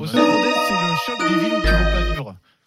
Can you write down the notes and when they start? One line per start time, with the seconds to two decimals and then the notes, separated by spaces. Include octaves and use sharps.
0.14 B3 D4 D#4 B4 D5 A#5 D#6
0.51 D#5 F5
1.19 D#4 E4 D#5 D#6 F#6 D7
1.64 G#1 F4 A#4 G6 A6